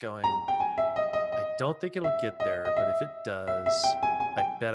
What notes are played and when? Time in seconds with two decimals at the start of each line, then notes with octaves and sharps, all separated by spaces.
0.24 A#5
0.48 G5
0.60 G#5
0.78 E5
0.96 D#5
1.13 D#5
1.32 D#5
2.04 E5
2.40 D#5
2.65 D#5
2.77 E5
3.47 E5
3.66 E5
3.84 G5
4.03 G#5
4.20 G#5
4.38 G5